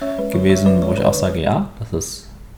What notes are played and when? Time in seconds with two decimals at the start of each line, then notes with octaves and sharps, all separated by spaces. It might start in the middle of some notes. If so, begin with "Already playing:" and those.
0.01 C#4 C#5 E5
0.18 G#3 B4
0.33 D3 C#5
0.49 D3 C#5 E5
0.66 C#4 B4 D5
0.82 G#3 C#5
0.98 D3 B4
1.14 D3 C#5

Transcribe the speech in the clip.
gewesen, wo ich auch sage, ja, das ist,